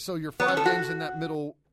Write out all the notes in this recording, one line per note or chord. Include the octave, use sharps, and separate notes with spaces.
B3
C#4
A4
F#4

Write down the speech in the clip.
so your five games in that middle